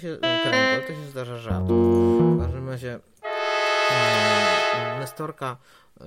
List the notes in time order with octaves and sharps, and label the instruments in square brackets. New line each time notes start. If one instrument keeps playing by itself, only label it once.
[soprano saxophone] E4
C4
[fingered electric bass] F#2
[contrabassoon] A#2
[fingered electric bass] E3
E2
[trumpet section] F4 F#4 G#4 A4 D#5 E5